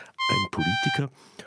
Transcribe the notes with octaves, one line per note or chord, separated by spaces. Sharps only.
C6
G5